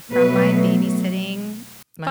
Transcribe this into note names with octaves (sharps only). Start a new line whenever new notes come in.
B2 F#3 A3 B4